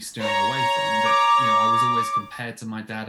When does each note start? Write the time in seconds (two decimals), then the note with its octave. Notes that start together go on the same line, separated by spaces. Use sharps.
0.21 C#5 A#5
1.06 D6